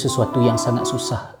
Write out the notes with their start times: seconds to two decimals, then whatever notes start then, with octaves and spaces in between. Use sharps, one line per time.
0.08 C4
0.21 D4
0.33 E4
0.43 D4
0.54 E4
0.65 D4
0.79 F#4